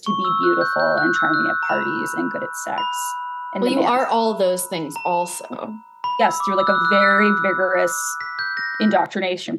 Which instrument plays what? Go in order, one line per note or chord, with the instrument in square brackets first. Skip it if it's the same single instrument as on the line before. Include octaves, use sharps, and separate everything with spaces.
[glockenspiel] C#6
E6
F#6
G6
G6
F#6
E6
F#6
A#5
B5
B5
A#5
A#5
B5
E6
D6
E6
F#6
E6
F#6
E6
F#6
E6
B6
G6
A#6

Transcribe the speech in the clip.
to be beautiful and charming at parties and good at sex and well you are all those things also. Yes through like a very vigorous indoctrination